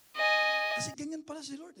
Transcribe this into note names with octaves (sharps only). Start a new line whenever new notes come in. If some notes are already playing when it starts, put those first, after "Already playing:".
D#5 G#5